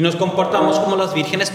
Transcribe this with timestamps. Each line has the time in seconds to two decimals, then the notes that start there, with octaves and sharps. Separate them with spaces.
0.37 E3
0.47 C3
0.57 D#3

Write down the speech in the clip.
nos comportamos como las vírgenes